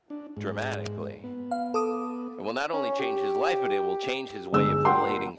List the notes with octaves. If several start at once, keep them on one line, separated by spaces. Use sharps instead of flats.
D4
G#2
B3
F5
A4 D6 D#6
C#4
G4
G1 G#3 E6
A#2 F#5 G5 C6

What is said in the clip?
dramatically. It will not only change his life, but it will change his way of relating